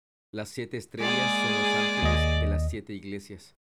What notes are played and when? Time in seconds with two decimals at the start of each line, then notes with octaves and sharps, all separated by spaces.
1.00 G#3 A#3 G#4 D5
2.02 D#2 D#5